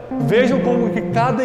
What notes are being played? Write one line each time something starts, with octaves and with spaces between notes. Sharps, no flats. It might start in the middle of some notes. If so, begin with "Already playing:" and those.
C4
A#3
G#3
G3
F3
F3
C3
D3